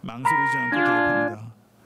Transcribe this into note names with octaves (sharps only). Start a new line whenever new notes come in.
A#4 A#5 B5 B6
D4 F4 G#5